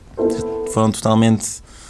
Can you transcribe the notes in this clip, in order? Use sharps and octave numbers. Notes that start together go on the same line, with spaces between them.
A#3 B3 E4 A4 C5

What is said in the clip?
foram totalmente